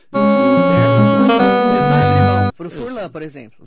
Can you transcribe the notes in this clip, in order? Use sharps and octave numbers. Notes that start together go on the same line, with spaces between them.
G#3 C#4
C4
F3
A#2
G#3
C4
A#3
G3 B3
A#3
D3
G2
G3